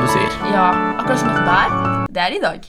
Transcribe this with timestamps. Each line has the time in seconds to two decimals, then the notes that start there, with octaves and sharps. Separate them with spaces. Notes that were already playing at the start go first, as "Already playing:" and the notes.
Already playing: D3 A3 E4 A4 C#5 D6
0.09 B5
0.40 F#3 A3 D4 A4
0.73 E6
1.04 C#3 E3 G3 D4 A4
1.25 E6
1.36 F#6
1.48 C#6
1.58 C#6
1.68 A2 F#3 C#4 D6
1.85 E6